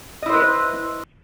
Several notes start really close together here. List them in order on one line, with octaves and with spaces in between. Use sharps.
D#5 E4 C5 B4